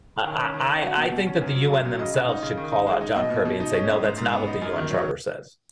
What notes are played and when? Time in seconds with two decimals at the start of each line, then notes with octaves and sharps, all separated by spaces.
0.24 D#3 C#5
0.39 C#4
0.54 D#3
0.68 C#4
0.82 F#3 F#5
0.97 B2
1.12 B2
1.26 C#4
1.41 F#2
1.55 F#3
1.70 F#2
1.85 F#3
1.99 C#3 D#5
2.14 C#3
2.29 D#4
2.43 C#3
2.57 D#3
2.72 D#4
2.86 G#3
3.01 D#4
3.16 B2 D#5
3.30 B2
3.45 B2
3.60 D#4
3.74 C#4
3.89 G#2
4.03 G#2
4.18 G#2
4.33 B3
4.47 D#4
4.62 F#2
4.76 D#3
4.90 F#3 C#5